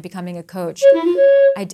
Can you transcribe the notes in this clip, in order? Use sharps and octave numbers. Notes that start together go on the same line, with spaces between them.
C#5
E4
F4
C#5